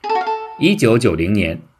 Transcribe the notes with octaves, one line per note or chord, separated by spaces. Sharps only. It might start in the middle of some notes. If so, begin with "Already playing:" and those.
G#4
A4
F#4
F5
A4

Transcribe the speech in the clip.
一九九零年，